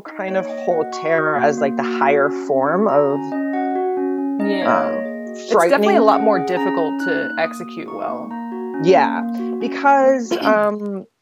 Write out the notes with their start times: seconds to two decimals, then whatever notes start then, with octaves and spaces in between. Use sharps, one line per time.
0.06 D#4 D#5
0.28 A#3 C#5
0.50 A#3 D#5
0.71 F#4 F#5
0.93 F#4 C#6
1.14 F#4
1.36 A#3
1.58 A#3
1.79 F#4
2.01 F#4
2.24 C#4
2.44 C#4
2.66 F#4 C#6
2.89 F#4 A#5
3.10 C#4 G#5
3.32 C#4 D#5
3.53 F#4 F#5
3.75 F#4
3.97 C#4
4.18 C#4
4.40 D#4 D#5
4.62 A#3 C#5
4.84 A#3 D#5
5.05 G#4 D#5
5.26 F#4
5.48 F#4
5.71 C#4
5.93 C#4
6.14 G#4 F#5
6.36 G#4
6.57 C#4 A#5
6.79 C#4
7.00 D#4 F#6
7.22 A#3
7.43 A#3 D#6
7.65 F#4
7.88 D#4 C#6
8.09 A#3
8.31 A#3 A#5
8.52 F#4
8.74 C#4
8.96 A#3
9.18 A#3
9.39 F#4
9.61 C#4
9.83 A#3
10.04 A#3
10.25 F#4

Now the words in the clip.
kind of hold terror as like the higher form of Yeah, um, it's definitely a lot more difficult to execute well. Yeah, because um,